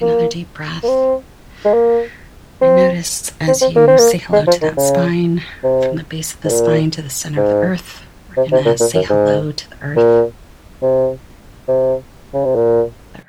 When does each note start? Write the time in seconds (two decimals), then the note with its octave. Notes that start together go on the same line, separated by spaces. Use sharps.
0.01 A#3
0.83 A#3
0.88 C4
1.65 G#3
1.74 A#3
2.61 C4
3.48 C4
3.61 C4
3.76 A#3
3.87 C4
3.99 A#3
4.33 G#3
4.47 F3
4.62 D#3
4.77 C#3
5.64 C3
6.45 G#2
6.50 A#2
7.37 G#2
8.37 C3
8.52 C3
8.66 A#2
8.80 A#2
8.95 F#2
9.10 G#2
9.96 A#2
10.82 C3
11.68 C3
12.34 C#3
12.45 C3
12.56 A#2